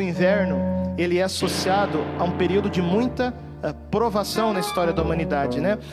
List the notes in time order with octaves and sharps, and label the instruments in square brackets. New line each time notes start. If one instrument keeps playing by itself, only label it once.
[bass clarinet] F#3
[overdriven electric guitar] D3 F3
[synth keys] F4
G#4
D6
G3
D2
F#3
B2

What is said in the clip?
inverno ele é associado a um período de muita uh, provação na história da humanidade, né?